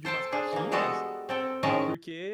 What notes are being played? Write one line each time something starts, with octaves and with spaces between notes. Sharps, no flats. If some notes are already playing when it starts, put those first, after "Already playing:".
A4 C5 G5 A5
D4 G#4
E3 A#3
G3 G#3 B3 F#4 A4
C4 A4 G5
A2 D#3 G#3 C#4 A#4 A5